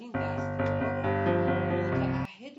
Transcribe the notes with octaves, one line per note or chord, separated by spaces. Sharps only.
G1
G1
G1
G1
G2
F3
G1
F3
C2